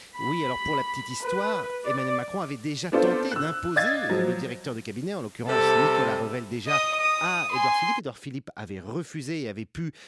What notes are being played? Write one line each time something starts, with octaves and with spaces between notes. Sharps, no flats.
B5
B4
D5
B3 C4 D4 F4 A4 C5
E6 F#6
D5 D#5 F5 G#6 A6
F3 F#3
C3 G3 A4
D#5 D#6
D#6
G#5 C6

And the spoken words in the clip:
Oui, alors pour la petite histoire, Emmanuel Macron avait déjà tenté d'imposer le directeur de cabinet, en l'occurrence Nicolas Revel, déjà à Édouard Philippe. Édouard Philippe avait refusé et avait pu